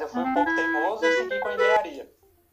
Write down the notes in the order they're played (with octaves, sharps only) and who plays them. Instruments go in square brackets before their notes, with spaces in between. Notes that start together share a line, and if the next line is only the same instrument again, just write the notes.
[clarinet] B3
C4
D4
E4
[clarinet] E4 [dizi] B4
[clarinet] F#4
C5
B4
[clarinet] A4 [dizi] B4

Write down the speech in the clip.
eu fui um pouco teimoso e segui com a engenharia.